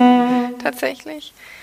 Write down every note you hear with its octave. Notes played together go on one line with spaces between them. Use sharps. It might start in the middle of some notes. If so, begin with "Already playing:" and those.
Already playing: B3